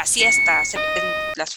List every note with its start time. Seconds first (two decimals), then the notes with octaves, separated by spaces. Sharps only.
0.20 C#7
0.76 D#5